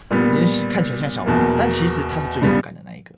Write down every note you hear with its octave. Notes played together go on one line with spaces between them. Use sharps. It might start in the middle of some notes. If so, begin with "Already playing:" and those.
A#2 G3 B3
E2 B2 A#3
C#3 G3 B3